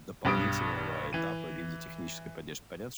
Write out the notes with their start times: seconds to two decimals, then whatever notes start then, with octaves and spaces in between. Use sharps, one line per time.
0.25 B1 G2 G3 D#6 D7
1.13 E3 D#7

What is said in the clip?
дополнительного этапа в виде технической поддержки. Понятно,